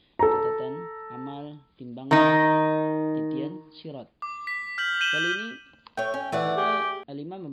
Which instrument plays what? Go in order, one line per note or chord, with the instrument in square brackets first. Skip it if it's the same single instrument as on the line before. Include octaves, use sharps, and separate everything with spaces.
[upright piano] A4 A#5
[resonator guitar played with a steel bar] D#3 D#4
[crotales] D6
B6
F6 G6 B6 F#7
G6 B6 D#7 E7 F#7 G7
[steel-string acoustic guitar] A3 C#5 [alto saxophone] G5
[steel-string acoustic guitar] C#4
[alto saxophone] E3 [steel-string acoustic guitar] A3 D5 F#5
[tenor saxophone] G4 [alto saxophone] G#4